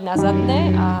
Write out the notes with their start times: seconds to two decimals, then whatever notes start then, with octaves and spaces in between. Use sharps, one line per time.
0.15 F#2 D#3 F#3 G3